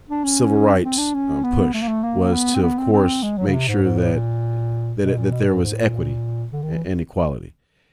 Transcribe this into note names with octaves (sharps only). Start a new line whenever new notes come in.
D4
C#4
C4
D4
C#4
B3
A3
A#3
A3
A#3
B3
C4
B3
C4
C4
G#3
F#3
C#3
C3
G#2
G#2
A2
A#2
B2
A#2
B2
G2
G#2
A2
A#2
D3
D#3
E3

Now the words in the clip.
civil rights um, push was to, of course, make sure that that that there was equity and, and equality.